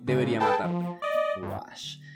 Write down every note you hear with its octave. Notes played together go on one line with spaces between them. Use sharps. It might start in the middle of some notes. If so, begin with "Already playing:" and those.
G#2 C#3
G#4 A4 B4 G5 A5
F3
D5 D#5
G2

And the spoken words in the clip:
debería matarte. Wash.